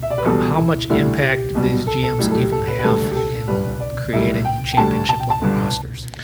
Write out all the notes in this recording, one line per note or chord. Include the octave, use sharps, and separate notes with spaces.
E5
D5
B4
E2 B2 G3 A4
E4
D2 D3 G3 E4
G4
B1 B2 G3
A4
A4
B1 A2 G3 G4
A4
G4
A4
B4
B4
E1 D2 D3 G3 A4
G4
A4
G1 G2 G3 B4
D5
B1 A2 G3 E5
G5
G5
D2 D3 G3 A5
A5
G5
A5
G1 G2 D3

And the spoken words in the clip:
how much impact these GMs even have creating championship level rosters.